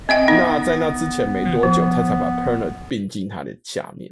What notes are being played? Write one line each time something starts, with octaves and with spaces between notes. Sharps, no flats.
C4 D#5 E5 G5
B3 D#4
F3